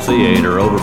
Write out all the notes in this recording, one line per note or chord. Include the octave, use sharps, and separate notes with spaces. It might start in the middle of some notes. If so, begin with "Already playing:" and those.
F3 A3 B3 C#4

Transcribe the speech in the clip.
theater over